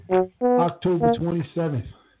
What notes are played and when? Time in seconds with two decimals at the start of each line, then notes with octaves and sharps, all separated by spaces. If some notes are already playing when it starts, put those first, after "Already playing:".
0.10 F#3
0.41 B3
1.02 A#3